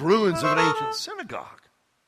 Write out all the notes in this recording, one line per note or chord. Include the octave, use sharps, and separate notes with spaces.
B5
E4
C5 E5 C#6
A4 A#4 C#6 D#6 F6
A4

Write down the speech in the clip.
ruins of an ancient synagogue.